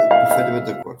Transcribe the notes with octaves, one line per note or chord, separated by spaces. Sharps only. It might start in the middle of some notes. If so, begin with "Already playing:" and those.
Already playing: E5
F5
F5